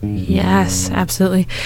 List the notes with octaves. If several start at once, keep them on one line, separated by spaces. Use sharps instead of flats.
G#2
F#2
F2
F#2